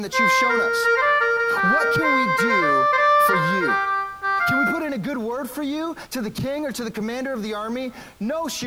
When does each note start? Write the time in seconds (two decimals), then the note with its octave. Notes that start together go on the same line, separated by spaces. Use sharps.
0.14 C5
0.50 A#4
0.85 A#4
0.97 C5
1.02 D5
1.21 A#4
1.38 A#4
1.56 G4
1.80 A#4
2.03 C5
2.26 C5
2.38 A#4
2.49 C5
2.62 D5
2.93 C5
2.98 D5
3.29 A#4
3.33 C5
3.61 A#4
3.68 G4
3.86 G4
4.23 G4
4.40 F5